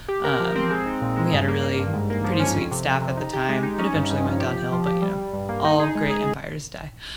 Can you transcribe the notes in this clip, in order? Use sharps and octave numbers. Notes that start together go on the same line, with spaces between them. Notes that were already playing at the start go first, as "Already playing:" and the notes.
G4
A#4
F3
C4
G#3
D#4
A#2
G#3
G2
A#3
A#3
G2
G#2
A#3
F3
C#4
F2
C3
F2
C3
D#4
G4
G#3
D#4
C#4
G2
G2
F3
G4
G4
F3
G4
G3
G3
G2
A#3
D#4
G#4
G#3
G#4